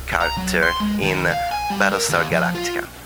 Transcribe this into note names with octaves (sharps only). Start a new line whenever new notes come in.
A#5
F#3
C6
G#3
D#3
F5
G#5
G3
A#4
D#2
F3
F4